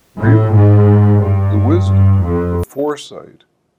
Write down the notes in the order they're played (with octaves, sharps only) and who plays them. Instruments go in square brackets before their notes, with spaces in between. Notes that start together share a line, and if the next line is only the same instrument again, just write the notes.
[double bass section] A2
G#2
G2
G2
F2